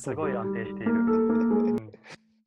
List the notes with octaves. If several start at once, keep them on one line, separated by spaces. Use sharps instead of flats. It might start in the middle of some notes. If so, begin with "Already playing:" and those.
G3
G3
G3
A#3
A4
A#3
G#3